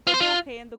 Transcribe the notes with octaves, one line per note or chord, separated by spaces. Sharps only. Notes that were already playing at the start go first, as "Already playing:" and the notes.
F4
C5
F4